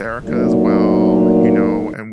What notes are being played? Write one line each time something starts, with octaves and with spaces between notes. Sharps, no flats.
G2 A#2 F#3 A3 A#3 D#4